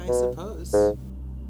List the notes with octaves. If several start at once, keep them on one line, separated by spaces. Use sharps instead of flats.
B2
G#2